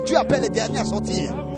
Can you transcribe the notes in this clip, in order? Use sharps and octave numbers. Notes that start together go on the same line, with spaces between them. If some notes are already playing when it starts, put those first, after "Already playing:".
Already playing: D2 C5
D3 F#3
D2
D3 F#3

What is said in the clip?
Dieu appelle les derniers à sortir.